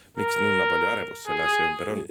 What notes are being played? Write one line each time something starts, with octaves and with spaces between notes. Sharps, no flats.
A#4
G#4